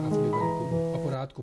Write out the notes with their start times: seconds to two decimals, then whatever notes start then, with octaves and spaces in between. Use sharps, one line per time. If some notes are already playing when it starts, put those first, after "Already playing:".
Already playing: D#3
0.11 G#3
0.33 B5
0.40 E3 A#5
0.71 E3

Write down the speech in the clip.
आफूले गरेको अपराधको